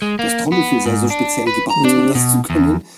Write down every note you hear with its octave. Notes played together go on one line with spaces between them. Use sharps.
G#3
A#3
B3
G#2
D4
B4
A#5
D4
B2
E2